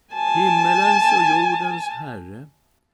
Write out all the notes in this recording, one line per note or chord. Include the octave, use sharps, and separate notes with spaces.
G#5 A5